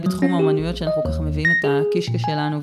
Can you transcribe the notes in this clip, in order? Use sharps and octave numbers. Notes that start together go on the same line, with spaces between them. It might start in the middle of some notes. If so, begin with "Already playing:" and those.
F#3
C#4
G4
A#1
D#5
D#2
A#6
G#4
A#2
G#5